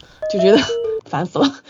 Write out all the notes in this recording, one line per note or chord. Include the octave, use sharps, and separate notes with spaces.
D#5
E5
F#7
A#4
A4